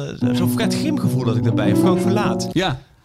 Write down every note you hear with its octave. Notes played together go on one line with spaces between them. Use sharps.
B2 B3
B2
F#3
F#3
B2
B2
B2
D4
F#3 D#4
E4
F#3 F4
A#2
F#3